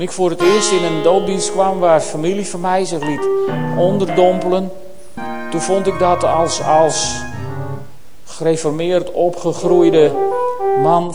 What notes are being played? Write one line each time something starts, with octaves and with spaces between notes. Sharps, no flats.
G#3 F4
A#5
G4
B2 D#3 B4 D5 A5
D#4 C5 E5 F5
A#3 D#4 F4 G5
F1 C#6
C#3 F3 G#5
C#2 B2
G2 C3 G3 A4 A#5
C#3 D4
G3
C#3
G4
B4
G4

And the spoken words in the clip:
ik voor het eerst in een doopdienst kwam waar familie van mij zich liet onderdompelen, toen vond ik dat als, als gereformeerd opgegroeide man,